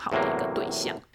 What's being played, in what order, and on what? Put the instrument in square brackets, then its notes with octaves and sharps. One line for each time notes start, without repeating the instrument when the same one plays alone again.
[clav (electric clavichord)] E2 A2 C3 F#3 A#3